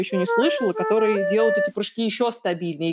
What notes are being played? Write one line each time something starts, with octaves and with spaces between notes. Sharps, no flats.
C5
A#4
D5
C5
A4
A4
D5
D5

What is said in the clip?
еще не слышала, которые делают эти прыжки еще стабильнее.